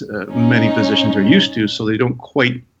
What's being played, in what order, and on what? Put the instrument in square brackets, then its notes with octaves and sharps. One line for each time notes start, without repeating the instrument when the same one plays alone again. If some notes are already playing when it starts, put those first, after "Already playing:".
[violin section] C#4 D#4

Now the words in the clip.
uh, many physicians are used to, so they don't quite